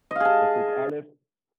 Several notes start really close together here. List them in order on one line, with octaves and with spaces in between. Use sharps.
D#5 F5 G#4 A5